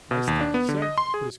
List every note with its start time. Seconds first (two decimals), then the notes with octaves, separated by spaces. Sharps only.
0.11 B2
0.27 D#2
0.41 D4
0.54 B3
0.69 D3
0.82 D#5
0.98 C6
1.14 G#4